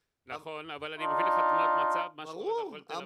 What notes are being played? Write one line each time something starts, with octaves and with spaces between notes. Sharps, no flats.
D4 D#4 F4